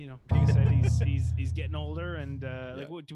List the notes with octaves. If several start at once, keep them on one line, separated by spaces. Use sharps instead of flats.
E2 G2 A#2 D3